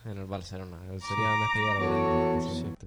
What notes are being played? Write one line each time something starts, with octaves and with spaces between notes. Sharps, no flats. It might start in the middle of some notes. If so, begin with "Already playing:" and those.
A#5 D6
E2 F#4 A4 C#5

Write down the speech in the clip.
en el Barcelona. Sería Sí. una despedida a lo grande, básicamente.